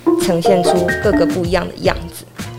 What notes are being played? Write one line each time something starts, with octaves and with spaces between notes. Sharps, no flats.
E4 F4
A#4 F5
F#4 A4 D#5 E5 G5
G6 A#6
D4 E5 A#6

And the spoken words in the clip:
呈现出各个不一样的样子，